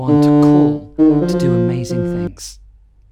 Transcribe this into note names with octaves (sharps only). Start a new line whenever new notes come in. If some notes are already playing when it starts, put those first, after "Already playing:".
D3
D#3
D3
F3
F3
F3